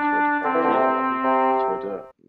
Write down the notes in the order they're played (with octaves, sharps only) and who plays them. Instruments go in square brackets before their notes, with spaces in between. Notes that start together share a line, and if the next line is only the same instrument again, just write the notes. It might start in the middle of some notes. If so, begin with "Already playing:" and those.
Already playing: [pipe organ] D4
[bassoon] D3 [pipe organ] C4
[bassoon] E3
D3
C3
C3